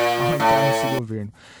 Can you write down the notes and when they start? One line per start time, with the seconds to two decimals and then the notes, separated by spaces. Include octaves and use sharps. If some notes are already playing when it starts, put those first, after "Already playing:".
Already playing: A#2
0.40 A2